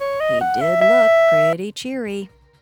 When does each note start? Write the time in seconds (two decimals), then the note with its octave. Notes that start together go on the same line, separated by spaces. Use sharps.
0.01 C#5
0.20 D#5
0.41 F#5
0.61 E5
0.81 E5